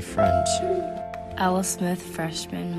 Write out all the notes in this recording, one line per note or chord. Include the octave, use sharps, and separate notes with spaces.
E5 F5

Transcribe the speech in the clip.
friends. Ella Smith, freshman,